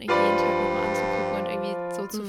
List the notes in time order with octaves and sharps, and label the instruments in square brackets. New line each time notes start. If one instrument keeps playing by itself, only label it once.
[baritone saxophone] G2 [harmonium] F3 [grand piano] F4 B4 D5